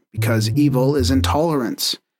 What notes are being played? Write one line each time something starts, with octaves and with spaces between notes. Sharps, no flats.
A2
C#3
C#3
F2
F2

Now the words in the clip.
because evil is intolerance,